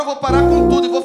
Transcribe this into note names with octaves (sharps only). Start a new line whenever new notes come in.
B1 F4